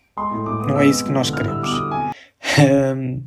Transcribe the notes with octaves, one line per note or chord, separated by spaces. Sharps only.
G#3 C6
A2
A2 D6
B3 D#6
G#3 E6
C4
F3
D3
E4 F6
G3 E6
B2 D6
D#6
B2
C4 G#5